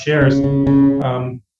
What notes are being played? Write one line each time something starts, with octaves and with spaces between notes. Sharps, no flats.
C#3
C#3
C#3